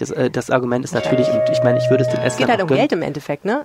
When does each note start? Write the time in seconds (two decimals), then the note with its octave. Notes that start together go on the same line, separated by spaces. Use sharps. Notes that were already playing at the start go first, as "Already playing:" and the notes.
0.97 B2 G4 C#5 D#5 F5
2.08 A3 B3 G#5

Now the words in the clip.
Das, äh, das Argument ist natürlich, und ich meine, ich würde es den Essen. Es geht halt um gönnen. Geld im Endeffekt, ne?